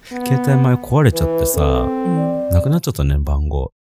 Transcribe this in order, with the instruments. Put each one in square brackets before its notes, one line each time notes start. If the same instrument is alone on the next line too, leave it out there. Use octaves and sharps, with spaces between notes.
[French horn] B3
[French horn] E3 [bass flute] B4
[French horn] C4 [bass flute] A4
[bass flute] D5